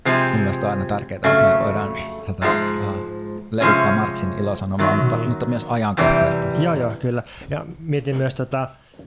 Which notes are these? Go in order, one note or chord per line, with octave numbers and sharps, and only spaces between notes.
C3 F3 G#3 C4
F2 C#3 F#3 A3
G#2 F3 G#3
C3 F3 G#3 C#4
F#2 D#3 F#3
E2 C3 E3 G3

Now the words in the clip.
Mun mielestä on aina tärkeää, että me voidaan tätä, uh, levittää Marxin ilosanomaa, mutta, niin. mutta myös ajankohtaista. Sitä. Joo, joo, kyllä. Ja mietin myös tätä